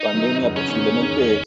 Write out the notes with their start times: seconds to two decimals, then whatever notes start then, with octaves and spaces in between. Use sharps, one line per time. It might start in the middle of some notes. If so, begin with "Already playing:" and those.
Already playing: D#4
0.13 D#3 F#3 B3 E4
0.41 F#2 C#3 F#3 B3 D#4
0.56 C#4
0.70 G#2 D#3 A#3 C#4
0.99 E2 D#3 G#3 D#4